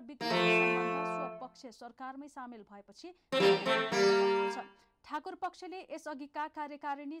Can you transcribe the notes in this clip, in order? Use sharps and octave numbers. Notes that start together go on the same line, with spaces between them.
A#3
F3 A3
C4
G3 A#3
A3 C4
G3 A#3